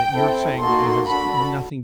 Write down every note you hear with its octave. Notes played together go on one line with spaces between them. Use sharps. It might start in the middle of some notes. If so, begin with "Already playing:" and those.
Already playing: G5
C4 E4 A4
A#3 D#4 F#4 A4 C6
D4 F#4 A4 B5